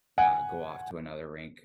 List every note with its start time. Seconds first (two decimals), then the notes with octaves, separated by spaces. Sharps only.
0.18 F#5 G#5